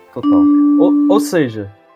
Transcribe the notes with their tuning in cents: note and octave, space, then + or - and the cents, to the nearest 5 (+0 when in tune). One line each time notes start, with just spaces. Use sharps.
D4 -15